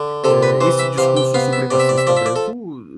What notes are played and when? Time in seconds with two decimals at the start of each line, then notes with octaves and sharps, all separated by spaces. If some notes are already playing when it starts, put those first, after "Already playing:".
Already playing: D3
0.24 C3 A4
0.43 B4
0.61 E3 C5
0.79 E5
0.98 C3 F5
1.17 G5
1.34 B3 F5
1.53 E5
1.71 C3 D5
1.80 E5
1.89 D5
1.98 E5
2.07 F3 D5
2.17 E5
2.26 D5
2.36 A4